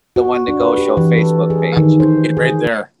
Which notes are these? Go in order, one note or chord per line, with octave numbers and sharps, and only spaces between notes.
F#4
D4
B4
G4
E3
A4
G#4
D#3
C5
G#4